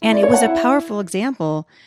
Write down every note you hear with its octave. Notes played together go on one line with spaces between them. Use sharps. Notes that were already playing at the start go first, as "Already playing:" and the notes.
E4
D5
C#5
F#5
E4